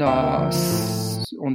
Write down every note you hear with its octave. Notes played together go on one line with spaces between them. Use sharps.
D2 E5 G5
A#3
F3
F3
A2